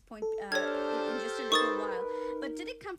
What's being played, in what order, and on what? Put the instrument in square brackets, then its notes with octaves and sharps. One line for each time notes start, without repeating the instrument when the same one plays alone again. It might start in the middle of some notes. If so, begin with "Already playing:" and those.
[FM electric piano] A4
[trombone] D4 [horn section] G4 A4 C5 [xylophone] C#5 G#6 [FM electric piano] F6
[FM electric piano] D#4 A#4 [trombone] B4 [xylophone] C#6 D#6 A6